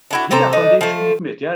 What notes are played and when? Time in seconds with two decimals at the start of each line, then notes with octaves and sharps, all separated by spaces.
0.11 D4 E4 F#4
0.31 C3 A4 C5 A#5
0.53 D4 D#4
0.81 F3 A3